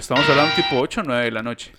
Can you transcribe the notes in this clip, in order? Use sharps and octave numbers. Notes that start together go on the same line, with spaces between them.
E4 A#4
G5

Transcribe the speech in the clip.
Estamos hablando tipo 8 o 9 de la noche.